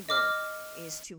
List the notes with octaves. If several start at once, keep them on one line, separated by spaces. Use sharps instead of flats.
D#5 D6 F6